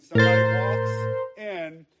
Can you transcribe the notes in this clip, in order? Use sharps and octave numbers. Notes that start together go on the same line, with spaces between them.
A2 A#4 C5 A6